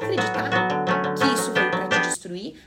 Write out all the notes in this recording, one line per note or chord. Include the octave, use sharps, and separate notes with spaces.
A2
F#3 B3 F#4
A2
F#3 B3 F#4
D3
F#3 A3 C#4
D3
F#3 A3 C#4
F#3
B3 D4 G4
F#3
B3 D4 G4